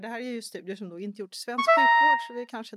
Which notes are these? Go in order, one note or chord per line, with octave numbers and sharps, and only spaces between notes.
C#6
E5
A#5